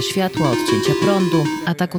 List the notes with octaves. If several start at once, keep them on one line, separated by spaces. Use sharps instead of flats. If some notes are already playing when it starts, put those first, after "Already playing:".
Already playing: F4 G4
D#4
E4
D#4 F4
E4 F#4
F4 G4
E4 F#4
F4
E4
D#4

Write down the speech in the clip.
światła, odcięcia prądu, ataku